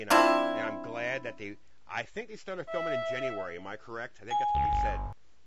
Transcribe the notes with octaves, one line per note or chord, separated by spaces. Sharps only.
F3 C4 D4 E4
E5
G#5
C#2
G1